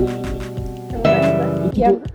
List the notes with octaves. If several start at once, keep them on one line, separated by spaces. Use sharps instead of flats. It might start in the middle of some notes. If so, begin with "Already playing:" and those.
Already playing: B2 G3
F#2 C#3 E3 G3 E5